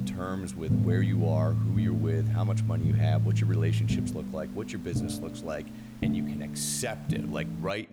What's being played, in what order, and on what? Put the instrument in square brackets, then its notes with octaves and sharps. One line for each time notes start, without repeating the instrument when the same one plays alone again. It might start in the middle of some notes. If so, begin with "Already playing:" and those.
Already playing: [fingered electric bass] B2 G3 B3
A2 E3 G3 B3
A2 A3 D4
A2 E3 G3
B2 G3 B3
B2 A3 D4
D3 A3 D4
E3 A3 D4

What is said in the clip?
terms with where you are, who you're with, how much money you have, what your relationships look like, what your business looks like, and you can accept it like right